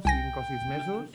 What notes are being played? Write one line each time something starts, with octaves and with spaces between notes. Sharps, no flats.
C2 G5 G#5 A#6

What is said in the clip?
5 o 6 mesos.